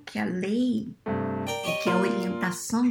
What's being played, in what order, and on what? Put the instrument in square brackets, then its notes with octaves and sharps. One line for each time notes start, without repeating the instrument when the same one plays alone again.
[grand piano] G2 C3 A3
[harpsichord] A#4 G5 [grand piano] D5
[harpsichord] G4 C#5 D#5
[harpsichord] A#2 [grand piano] F4 A#4 C6